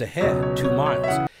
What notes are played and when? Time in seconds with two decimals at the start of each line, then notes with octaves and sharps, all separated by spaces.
0.20 C#2 B2 F#3 C#5
0.42 C#5
0.64 C#5
0.86 C#5
1.04 E5
1.08 C#3 E3 F#5